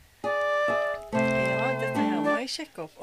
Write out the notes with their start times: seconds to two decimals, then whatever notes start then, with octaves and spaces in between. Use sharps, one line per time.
0.24 G#4 D5
0.68 G#4 E5
1.12 C3 A3 C5
1.95 G3 A3 D4
2.24 D5